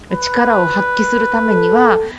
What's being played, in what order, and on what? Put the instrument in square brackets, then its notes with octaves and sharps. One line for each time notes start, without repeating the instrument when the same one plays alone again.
[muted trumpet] B4
[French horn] A4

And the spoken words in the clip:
力を発揮するためには、